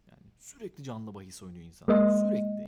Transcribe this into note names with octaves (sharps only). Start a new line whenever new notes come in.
G#3 A#3 D#5